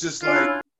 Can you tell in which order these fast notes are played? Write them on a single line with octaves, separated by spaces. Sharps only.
F4 C#4 D4 E4